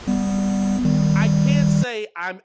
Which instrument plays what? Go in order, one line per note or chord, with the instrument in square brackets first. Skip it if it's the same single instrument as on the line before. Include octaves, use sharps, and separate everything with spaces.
[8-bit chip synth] G3 B3
D#3 G3